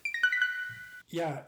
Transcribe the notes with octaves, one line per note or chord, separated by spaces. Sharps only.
D7
A#6
F#6
B6
F#6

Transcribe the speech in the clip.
ja,